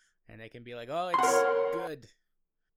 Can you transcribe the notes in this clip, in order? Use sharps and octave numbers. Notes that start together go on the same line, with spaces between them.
A#4 C#5 F#5 C6